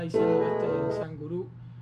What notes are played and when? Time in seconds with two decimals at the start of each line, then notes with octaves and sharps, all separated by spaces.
0.14 E2 A3
0.38 B2 G#3
0.63 E2
0.88 G#3